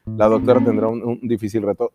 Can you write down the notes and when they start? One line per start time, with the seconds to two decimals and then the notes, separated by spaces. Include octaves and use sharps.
0.07 A2
0.24 A2
0.31 C4
0.42 A2
0.50 A#3
0.55 C4
0.61 C#4